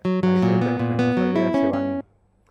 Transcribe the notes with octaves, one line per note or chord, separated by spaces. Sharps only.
F#3
F#3
A#2
B3
A#2
B3
F#3
E4
C#4
C#4